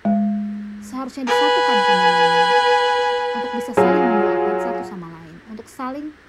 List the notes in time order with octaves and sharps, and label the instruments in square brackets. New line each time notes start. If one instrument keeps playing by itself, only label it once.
[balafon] G#3
[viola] B4 G#5
[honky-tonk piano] F#3 F4 G#4